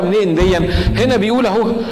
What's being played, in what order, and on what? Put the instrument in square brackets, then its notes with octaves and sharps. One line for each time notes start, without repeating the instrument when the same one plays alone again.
[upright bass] E2
F2
G2
F2
A2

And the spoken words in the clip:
منين دي؟ هنا بيقول أهو